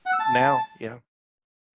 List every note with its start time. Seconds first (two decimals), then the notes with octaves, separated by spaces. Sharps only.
0.06 F#5
0.13 E6
0.20 A5